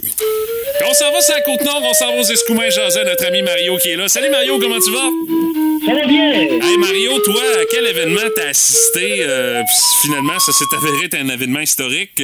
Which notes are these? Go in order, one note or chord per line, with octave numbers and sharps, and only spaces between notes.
A4
A#4
C#5
D5
D5
D#5
D5
A#4
C5
D5
C#5
G4
F#4
E4
E4
D#4
D#4
C#4
D4
D#4
E4
F4
G4
G4
G#4
A4
A#4
B4
G#4
A4
A#4
B4
C5
B4
C5
F#5
B5
C6
B5
C6
C#6